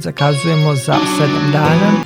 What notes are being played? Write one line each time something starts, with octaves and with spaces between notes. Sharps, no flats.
C#5
F#3 D4 D#4 A5 D6
E3 B3